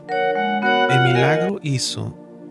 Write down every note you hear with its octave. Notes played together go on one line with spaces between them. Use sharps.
A#4 C#5 F#5
G#3 F#5
B3 F#4 A#4 C#5 F#5
F4 F#5
F5
A#4 D#5 G#5
F#5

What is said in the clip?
El milagro hizo